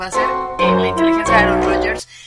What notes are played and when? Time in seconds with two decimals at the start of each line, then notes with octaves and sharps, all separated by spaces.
0.12 A3 C4 F#4
0.59 F#2 C5
0.97 E4
1.26 B1 C#5 G5 C#6
1.61 F#3 G4